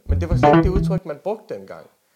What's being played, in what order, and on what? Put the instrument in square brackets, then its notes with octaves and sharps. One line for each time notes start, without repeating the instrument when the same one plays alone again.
[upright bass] F2
B2
D3
E3
E3
E3